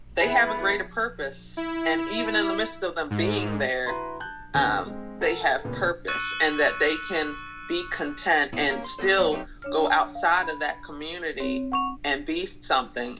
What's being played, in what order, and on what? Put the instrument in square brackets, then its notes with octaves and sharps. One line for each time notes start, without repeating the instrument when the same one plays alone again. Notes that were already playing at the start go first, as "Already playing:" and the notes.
[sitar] B3 G#4 [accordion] E4 B4 [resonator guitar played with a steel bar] E5 G#5
[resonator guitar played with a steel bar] G3 A3
[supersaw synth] E4
G#2
[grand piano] E4 F#4 B4 A#5 C6
A5 F#6 G6
D2 A3 B3 C#4 A#6 F7
G#3 C4
A4 A#4 F#5
C#2 A#2 B3
[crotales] C#6 E6 F#6 A6 C#7 D#7
[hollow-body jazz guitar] B1 A2 B3 E4
A#3 C#4 A#4
C6
G3 A3 B3 A4 C5
F#2 F#3 B3 D5 G5
F#3 A3 C4 D#4 G4
[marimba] D4 C#5 F6
A#5
[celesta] F5
B5
[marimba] C4 [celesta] C#5
[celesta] F#5 C#6 F7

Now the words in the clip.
they have a greater purpose. And even in the midst of them being there um, they have purpose. And that they can be content and still go outside of that community and be something.